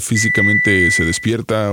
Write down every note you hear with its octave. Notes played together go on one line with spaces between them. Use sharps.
B6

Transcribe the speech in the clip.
físicamente se despierta